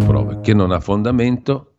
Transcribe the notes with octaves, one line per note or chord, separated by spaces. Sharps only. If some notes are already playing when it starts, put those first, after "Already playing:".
Already playing: G#2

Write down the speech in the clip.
prove, che non ha fondamento,